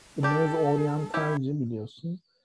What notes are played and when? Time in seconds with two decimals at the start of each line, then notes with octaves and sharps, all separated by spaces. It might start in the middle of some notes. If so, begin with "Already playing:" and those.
0.23 D4 G4 A4 D5
1.14 C#4 E4 G4 C#5